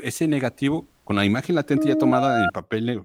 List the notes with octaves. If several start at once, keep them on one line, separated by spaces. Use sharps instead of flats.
D#4
F5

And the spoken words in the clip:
ese negativo, con la imagen latente ya tomada en papel